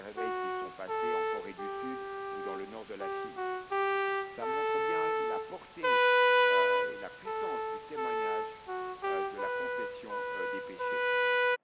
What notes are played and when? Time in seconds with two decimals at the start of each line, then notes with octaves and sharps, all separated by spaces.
0.18 F#4
0.89 A4
1.60 G4
3.00 G4
3.37 F#4
3.71 G4
4.43 A4
5.85 B4
7.26 A4
7.97 A4
8.68 F#4
9.03 G4
9.39 B4
10.10 B4
10.81 B4